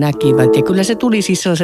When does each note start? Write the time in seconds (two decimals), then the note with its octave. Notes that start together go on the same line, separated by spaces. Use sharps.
0.12 A2
0.23 F#3
0.33 D3
0.44 D#3